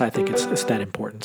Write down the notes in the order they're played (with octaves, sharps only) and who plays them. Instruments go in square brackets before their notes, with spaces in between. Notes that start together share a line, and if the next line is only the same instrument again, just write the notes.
[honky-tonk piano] G3 G4
B3 B4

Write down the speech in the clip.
I think it's it's that important.